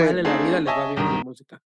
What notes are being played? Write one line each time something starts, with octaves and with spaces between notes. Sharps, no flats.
A3 C4 D4 D#4 F4 G#4
C#5 D#5 E5 G#5 A5
B1 G2 D#3 A#5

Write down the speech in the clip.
mal en la vida, les va bien en la música.